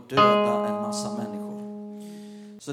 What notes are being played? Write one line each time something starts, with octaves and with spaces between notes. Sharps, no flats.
G#3 G#4